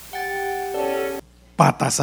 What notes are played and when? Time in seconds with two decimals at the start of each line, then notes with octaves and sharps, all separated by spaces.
0.13 G4 F#5 G5 A6
0.74 E2 C#4 A4 D5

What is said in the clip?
Patas